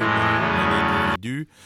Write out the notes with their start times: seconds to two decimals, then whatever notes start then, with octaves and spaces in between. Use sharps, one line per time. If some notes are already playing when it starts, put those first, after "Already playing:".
Already playing: A2 E3 G#3 D#5
0.37 E2 C#3 F#3 A3